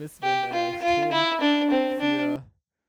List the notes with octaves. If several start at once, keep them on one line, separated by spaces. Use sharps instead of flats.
G4
F4
F4
E4
D4
C4
D4